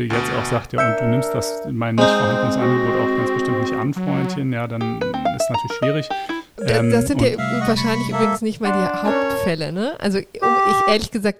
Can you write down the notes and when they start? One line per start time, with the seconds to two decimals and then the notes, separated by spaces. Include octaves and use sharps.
0.10 D2 B2
0.78 D4 A#4 E5 E6 G6 C#7
1.98 G#3 C4 D#4 C5
2.60 F#4
3.96 F#3
4.81 G4
5.01 B4
5.14 C4
5.25 F5
5.40 E5
5.54 A#5
5.70 A#4
5.82 D#5
6.10 G4
6.29 E4
6.59 A#4 C#5
7.38 C3 G3 A3 E5 F5
7.61 D#5 F#5 C#6
7.77 B5 C#6
8.12 A#3 A4 E5
8.65 D4 F#5 C6
9.05 C#4 A#4 C#5 A5
10.42 G4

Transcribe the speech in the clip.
jetzt auch sagt, ja, und du nimmst das, mein nicht vorhandenes Angebot auch ganz bestimmt nicht an, Freundchen, ja, dann ist natürlich schwierig. Ähm, das sind ja wahrscheinlich übrigens nicht mal die Hauptfälle, ne? Also um, ich ehrlich gesagt,